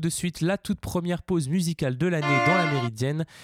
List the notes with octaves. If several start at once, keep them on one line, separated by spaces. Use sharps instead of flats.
D4 F4 F5